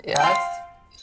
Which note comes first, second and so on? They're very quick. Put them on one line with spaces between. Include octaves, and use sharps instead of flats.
G5 C6 F5